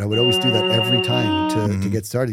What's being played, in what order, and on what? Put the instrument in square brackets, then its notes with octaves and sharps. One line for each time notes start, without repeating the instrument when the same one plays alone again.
[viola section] F#3 [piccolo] F7
[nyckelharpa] D#4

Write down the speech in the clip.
I would always do that every time to to get started.